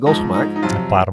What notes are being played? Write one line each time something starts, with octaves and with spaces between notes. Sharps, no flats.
G#2 F3 D#4
D#4
D#4
F2 C3 F#3 F4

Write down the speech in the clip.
goals gemaakt. Een paar